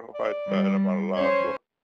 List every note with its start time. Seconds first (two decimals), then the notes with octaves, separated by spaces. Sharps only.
0.14 D5
0.46 G3
1.16 C#4 C5 C#5